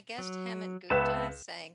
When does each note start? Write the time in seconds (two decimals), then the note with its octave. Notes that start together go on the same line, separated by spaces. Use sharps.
0.18 F#3
0.90 C#2 B3 B4 E5 A5 E7